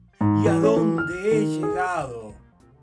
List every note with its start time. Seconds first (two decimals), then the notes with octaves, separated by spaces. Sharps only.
0.21 G#2
0.46 E3
0.63 C#4
0.76 E3
0.98 F6
1.31 D#3
1.63 G#4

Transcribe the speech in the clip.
¿Y a dónde he llegado